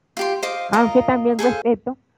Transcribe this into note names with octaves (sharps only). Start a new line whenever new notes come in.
F4 G4 C6
C5 D#5 F5 D6
F4 A#4 D#5
G#4 A4 C5 F5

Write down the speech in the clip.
Aunque también respeto